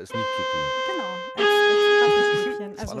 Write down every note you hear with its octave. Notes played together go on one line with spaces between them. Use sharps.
C5
G#4 G#5